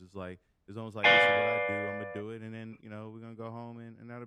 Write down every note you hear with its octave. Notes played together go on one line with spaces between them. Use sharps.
B4 D5 F5 G#5